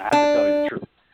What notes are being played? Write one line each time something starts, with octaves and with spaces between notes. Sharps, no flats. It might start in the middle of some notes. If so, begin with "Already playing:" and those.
D4